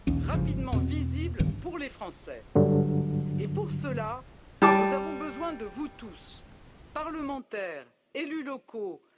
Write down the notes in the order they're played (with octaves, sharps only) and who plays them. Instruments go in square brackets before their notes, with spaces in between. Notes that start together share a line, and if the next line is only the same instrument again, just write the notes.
[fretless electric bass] A#1 D#2 C#4
G#1 G2 C#3 F3
E2 B2 C4
E1 B1 G2 D#3
[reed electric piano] G2 D3 F#3
[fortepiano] G3 A5 D6